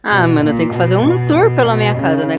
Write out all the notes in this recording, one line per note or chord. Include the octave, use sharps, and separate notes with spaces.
B2
A#2
B2
B2
B2
B2
C#3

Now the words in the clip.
Ah, mano, eu tenho que fazer um tour pela minha casa, né?